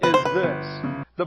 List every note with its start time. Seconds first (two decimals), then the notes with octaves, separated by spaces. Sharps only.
0.03 G1 B4
0.14 C5
0.25 B4
0.43 G1
0.84 C#3